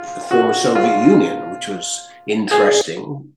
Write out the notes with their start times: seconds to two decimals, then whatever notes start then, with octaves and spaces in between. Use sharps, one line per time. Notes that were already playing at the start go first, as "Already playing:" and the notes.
Already playing: F4
0.31 F#4
0.75 F4
2.51 G#4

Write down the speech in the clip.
the former Soviet Union, which was interesting